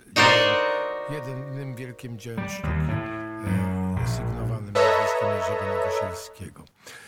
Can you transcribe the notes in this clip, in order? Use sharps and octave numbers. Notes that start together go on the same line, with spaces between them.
D#4 F#4 A#4 C5 D5
G3
D#2
A2
F#2
A#1
A4 B4 C#5 D#5 E5 A#5